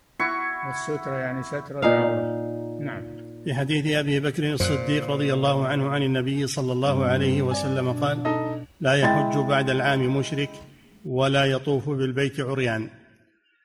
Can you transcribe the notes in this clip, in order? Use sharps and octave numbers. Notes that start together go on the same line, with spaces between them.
E4 F#4 C#6
A#2 D#4 F5
F#2 A#2 C5 F#6
G2 C4
D5 G#5
B2 D4
D#4 A4 D#5
G#3 E4 G5 A6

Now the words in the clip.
والسترة يعني ستر العورة. نعم. في حديث أبي بكر الصديق رضي الله عنه عن النبي صلى الله عليه وسلم قال لا يحج بعد العام مشرك ولا يطوف بالبيت عريان.